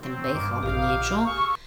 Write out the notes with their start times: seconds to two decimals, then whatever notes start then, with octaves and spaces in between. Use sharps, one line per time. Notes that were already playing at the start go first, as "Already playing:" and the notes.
0.01 F#3 C4
0.35 G2 A#4 D#5 D6
0.63 A#1 G4 F5
1.25 G#4 F5 C#6 E6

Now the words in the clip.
ten beh alebo niečo,